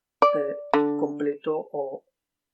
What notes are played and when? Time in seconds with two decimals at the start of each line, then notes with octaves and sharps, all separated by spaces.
0.22 D5
0.73 D3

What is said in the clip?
eh, completo o